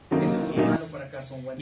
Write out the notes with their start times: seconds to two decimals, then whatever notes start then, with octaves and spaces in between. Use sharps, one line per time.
0.11 D#3 F#3 A#3 D#4
0.56 A#2 F#3 A#3 D#4